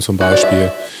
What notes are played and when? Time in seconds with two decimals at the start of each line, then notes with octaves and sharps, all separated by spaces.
0.21 F#4
0.32 D5
0.43 E5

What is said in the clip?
zum Beispiel,